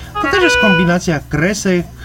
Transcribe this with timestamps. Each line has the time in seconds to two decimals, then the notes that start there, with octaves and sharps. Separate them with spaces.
0.15 G#4
0.24 C#4
0.32 F#4
0.41 B4